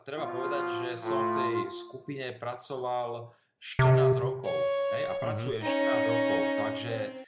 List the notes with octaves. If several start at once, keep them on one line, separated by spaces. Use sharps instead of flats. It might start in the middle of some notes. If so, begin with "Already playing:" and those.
B2 F3 F4
A2 F4
C3
C#5
C#4 D#4
C4